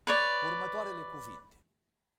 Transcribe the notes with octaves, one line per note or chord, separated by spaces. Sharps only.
B4 C#5 D5